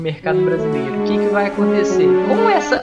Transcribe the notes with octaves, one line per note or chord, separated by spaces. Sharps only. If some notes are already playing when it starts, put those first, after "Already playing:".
F#3 E4
A3 F#4
G#3 D4
C#4
G#3 C#4
F#3 D4
G#3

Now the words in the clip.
mercado brasileiro? O que, que vai acontecer? Com essa